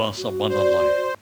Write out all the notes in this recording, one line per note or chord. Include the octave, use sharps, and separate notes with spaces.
F#4
C5 D5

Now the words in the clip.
us abundant life.